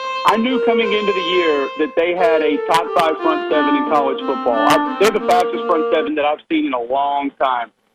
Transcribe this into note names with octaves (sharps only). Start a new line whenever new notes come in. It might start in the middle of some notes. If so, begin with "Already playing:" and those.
Already playing: C5
A#4
C5
A#4
A4
G4
F4
D4
A#3
C4
D4
C4
A#3
A#3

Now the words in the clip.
I knew coming into the year that they had a top five front seven in college football. I, they're the fastest front seven that I've seen in a long time.